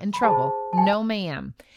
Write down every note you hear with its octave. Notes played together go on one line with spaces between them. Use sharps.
B5
G#4 C5 A5
A5
G#5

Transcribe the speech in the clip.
in trouble. No, ma'am.